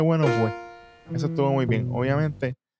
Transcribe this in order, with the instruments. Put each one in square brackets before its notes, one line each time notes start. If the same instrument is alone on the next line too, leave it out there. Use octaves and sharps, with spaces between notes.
[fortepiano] F4 A#4
[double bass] E3
[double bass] G1 [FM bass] B2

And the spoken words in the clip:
bueno fue. Eso estuvo muy bien. Obviamente,